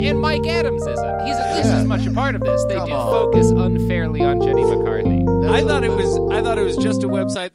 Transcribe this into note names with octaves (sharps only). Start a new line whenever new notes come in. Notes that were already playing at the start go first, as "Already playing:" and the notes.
Already playing: G1 F2 D3 A3 G4
A#4
A#4
A#4
D#5
D5
F5
G5
F5
G5
F5
G5
F5
A1 A2 A3 C4
C5
D5
D5
C5
A#4
A1 A2 F3 A#3 A4
F4
G4
A#4
A4
G1 G2 F3 C4 F4
A#4
A4
G4
A#4
A4
G4
F4
G4
A4
A#4
A2 G3 C4 C5
D#5